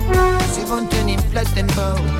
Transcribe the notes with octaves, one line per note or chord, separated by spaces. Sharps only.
F#4
C3 D#3 F#3 F4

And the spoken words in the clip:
Sie wohnten im Plattenbau,